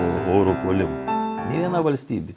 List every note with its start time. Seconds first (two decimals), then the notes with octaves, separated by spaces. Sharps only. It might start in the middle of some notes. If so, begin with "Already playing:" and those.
Already playing: C2 G3 F#5
0.17 C2
0.48 C2
0.78 G3
1.07 A3 A5
1.37 D#2
1.67 D#3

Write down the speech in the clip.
oro puolimų. Ne viena valstybė.